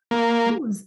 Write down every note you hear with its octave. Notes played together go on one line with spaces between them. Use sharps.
A#3